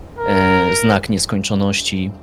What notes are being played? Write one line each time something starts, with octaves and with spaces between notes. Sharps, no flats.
A#4